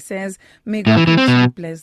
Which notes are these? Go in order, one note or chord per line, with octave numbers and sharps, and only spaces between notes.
A2
E3
E3
C4
B2